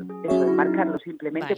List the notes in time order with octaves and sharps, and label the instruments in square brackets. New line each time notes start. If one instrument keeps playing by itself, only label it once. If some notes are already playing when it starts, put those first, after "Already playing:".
Already playing: [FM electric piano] F#3 C#4
[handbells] G#4
[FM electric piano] F#3 C#4 G#4 C#5 E5 [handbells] F#4
[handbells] E4
D#4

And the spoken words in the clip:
eso, enmarcarlo simplemente Vale.